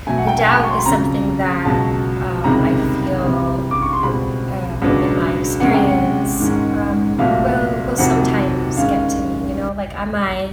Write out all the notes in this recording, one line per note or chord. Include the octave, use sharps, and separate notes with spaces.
B2 F#3 A3 G#5
F#5
G5
G#5
A5
C#6
C6
B5
F2 C#3 F#3 A#5
C#2 B2 F#3 A5
C#2 C3 D#3 G3 A#5
C3 E3 G3
D6
C#6
C6
C#2 B2 G3 C4 B5
C#2 B2 F#3 B3 D4
E2 C3 E3 G#3 C#4 F#5
G5
F#5
G#2 D#3 G#3 C#4
C2 A#2 F#3 A3 F5
F2 C3 D#3 F#3 F#5
G2 D#3 G#3 C#4 F5